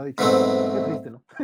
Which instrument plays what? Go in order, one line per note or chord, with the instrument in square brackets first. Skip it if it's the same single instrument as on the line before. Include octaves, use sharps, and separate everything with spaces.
[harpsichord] G#2 B2 E3 F#3 A3 C4